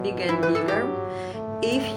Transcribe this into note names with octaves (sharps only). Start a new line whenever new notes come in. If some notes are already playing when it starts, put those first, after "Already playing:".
Already playing: B2
E3 E4
B4
A4
G4
F#3
A3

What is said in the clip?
bigger and bigger. If